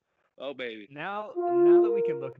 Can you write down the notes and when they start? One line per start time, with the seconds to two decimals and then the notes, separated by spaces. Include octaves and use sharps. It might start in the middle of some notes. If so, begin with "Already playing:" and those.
1.37 F4
1.84 A#4